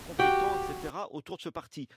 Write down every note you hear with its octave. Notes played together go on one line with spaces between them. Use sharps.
F#4 G4 G5